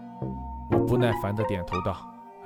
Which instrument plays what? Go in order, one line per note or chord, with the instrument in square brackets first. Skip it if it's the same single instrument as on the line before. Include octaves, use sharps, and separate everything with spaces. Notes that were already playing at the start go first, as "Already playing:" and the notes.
[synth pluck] C2
A#2 D#3 A#3 C#4 F4
F4 F#4
G#5 A#5 B5
C5 A#5
A#5 D6 D#6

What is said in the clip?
我不耐烦地点头道